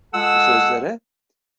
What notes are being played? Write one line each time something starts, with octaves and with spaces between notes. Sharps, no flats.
G#3 F4 A4 F#5 E6